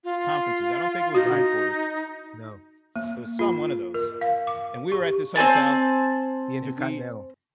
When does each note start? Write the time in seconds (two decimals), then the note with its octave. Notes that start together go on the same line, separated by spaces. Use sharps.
0.04 F4
1.15 D#4 F#4
2.96 A#3
3.39 F4
3.94 A#4
4.21 F5
4.47 D6
4.92 G4
5.36 C4 C5 G#5 A5